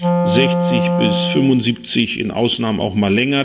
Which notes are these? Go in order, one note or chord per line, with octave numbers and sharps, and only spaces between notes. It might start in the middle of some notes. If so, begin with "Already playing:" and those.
F3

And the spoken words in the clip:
60 bis 75, in Ausnahmen auch mal länger.